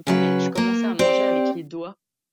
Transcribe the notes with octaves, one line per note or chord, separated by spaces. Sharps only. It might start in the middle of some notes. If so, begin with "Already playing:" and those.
C#3 F#3 B4
A#3 A#4
C4 G4 D5